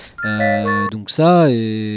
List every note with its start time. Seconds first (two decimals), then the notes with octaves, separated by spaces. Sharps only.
0.18 F6 A6
0.39 C#5 D#5 F5 A6 B6
0.63 A#4 C#6 A6